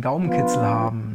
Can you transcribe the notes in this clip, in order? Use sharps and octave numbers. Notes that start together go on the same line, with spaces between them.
F3 B3 D4 F4 B4